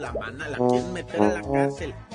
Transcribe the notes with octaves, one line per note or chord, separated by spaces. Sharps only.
B2
G#2
C#3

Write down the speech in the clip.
la mana la quieren meter a la cárcel.